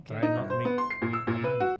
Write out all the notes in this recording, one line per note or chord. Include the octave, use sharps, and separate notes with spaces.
D#4
G1
C5
B3
C6
C7
A#2
E6
A#2
B4
F#4